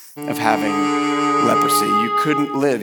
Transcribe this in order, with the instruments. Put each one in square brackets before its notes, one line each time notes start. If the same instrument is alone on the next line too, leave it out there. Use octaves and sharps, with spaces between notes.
[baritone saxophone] D3
[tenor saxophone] G#4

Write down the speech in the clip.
of having leprosy. You couldn't live.